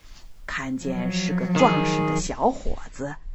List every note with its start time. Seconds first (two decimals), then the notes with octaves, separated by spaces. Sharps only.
0.80 F3 F#3
1.56 D#3 G#4